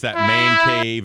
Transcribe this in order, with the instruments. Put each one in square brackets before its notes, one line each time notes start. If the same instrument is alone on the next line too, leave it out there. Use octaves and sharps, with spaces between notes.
[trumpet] E4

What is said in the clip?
that man cave